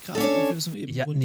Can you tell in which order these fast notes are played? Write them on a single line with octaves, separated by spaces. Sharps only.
A4 C#4 D4 C#5